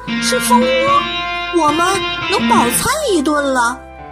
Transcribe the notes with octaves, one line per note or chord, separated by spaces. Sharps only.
A#3
E4
F4
F4
F4
E4
A#3
F3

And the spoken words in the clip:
是蜂窝，我们能饱餐一顿了。